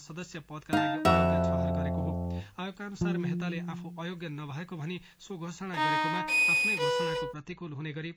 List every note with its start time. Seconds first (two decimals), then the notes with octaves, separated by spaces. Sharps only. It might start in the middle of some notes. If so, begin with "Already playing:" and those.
0.73 D#4 F5 A5
1.05 F2 F#4 E5
3.01 F3
5.75 D#4
6.29 D#7
6.79 B4